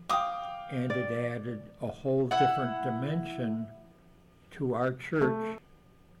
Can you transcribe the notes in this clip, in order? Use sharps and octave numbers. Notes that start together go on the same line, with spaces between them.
F5 G5 D6 D#6
D5
E4 F#5
A3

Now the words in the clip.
and it added a whole different dimension to our church,